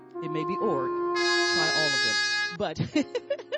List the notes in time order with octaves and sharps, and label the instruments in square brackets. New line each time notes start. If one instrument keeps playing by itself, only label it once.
[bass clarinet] F4
[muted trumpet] G#4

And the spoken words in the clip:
It may be org. Try all of them, but.